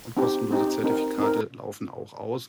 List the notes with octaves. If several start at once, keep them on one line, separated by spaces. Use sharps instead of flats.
C4 D#4 G4
C4 D#4 G4
C4 D#4 A#4
C4 D#4 A#4